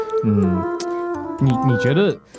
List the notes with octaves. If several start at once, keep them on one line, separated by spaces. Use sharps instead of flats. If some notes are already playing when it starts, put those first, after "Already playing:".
Already playing: A4
G#4
F4
E4
F4
F4
D4
E4
C4
B4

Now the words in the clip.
嗯，你你觉得，